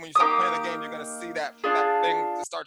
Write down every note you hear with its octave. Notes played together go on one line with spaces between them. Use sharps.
D#6
A#3 D#4 G4 D6
D4 F4 G#4